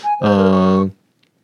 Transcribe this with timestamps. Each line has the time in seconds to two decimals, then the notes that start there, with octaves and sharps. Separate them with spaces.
0.04 G#5
0.21 C5
0.37 A#4
0.51 C#6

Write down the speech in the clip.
嗯、